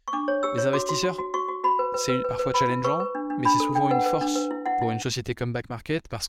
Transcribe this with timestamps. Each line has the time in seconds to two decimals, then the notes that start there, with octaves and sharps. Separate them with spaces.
0.08 C#6
0.13 D4 D6
0.28 C#5
0.43 G4 E6
0.58 C#5
0.73 F#4 D6
0.89 F#4
1.04 F#4
1.18 F#4
1.34 F#4 C#6
1.48 F#4
1.64 F#4 B5
1.79 B4
1.94 B4
2.09 B4
2.24 B4
2.39 B4
2.54 B4 B5
2.69 E4
2.84 B4 C#6
3.00 B4
3.15 D4
3.30 D4
3.45 D4 B5
3.60 A4
3.75 D4 G5
3.91 B4 F#5
4.06 B4
4.21 D4
4.35 B4
4.51 E4
4.66 E4 F#5
4.82 E4